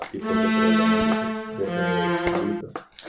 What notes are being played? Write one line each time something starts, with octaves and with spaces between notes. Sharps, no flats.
A3
F3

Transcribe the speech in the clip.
tipos de problemas de ese, de ese ámbito.